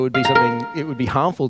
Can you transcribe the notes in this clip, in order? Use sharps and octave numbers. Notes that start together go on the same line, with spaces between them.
F5
A#5
A#4